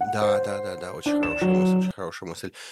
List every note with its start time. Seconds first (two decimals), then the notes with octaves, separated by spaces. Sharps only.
0.01 F#5
0.22 C5
1.06 D4
1.23 E7
1.41 F#3